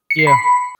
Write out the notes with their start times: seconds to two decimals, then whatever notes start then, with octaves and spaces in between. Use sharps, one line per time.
0.10 C#7
0.19 C7
0.27 B5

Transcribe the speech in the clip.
Yeah.